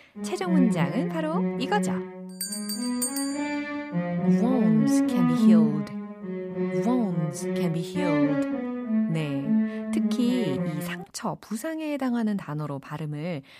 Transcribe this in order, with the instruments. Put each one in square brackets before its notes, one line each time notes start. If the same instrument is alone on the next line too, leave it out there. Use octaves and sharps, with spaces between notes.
[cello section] G#3
F#3
F3
F#3
F#3
G#3
B3
C#4
D4
F3
F#3
A3
C#4
B3
A3
G#3
F#3
F#3
F3
F#3
D4
C#4
B3
A3
C#4
A3
G#3
F#3
F3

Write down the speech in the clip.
최종 문장은 바로 이거죠. Wounds can be healed. Wounds can be healed. 네. 특히 이 상처, 부상에 해당하는 단어로 발음을